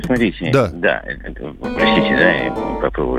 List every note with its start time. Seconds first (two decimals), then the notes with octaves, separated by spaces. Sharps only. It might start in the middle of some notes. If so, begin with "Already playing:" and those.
1.64 B3
1.79 D#3 A3 F#4 A#4 C#5
1.95 G#3
2.18 E3 F#3 E4
2.38 D#3
2.56 A#3 D4 A4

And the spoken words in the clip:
смотрите, да, да простите, да, я попробую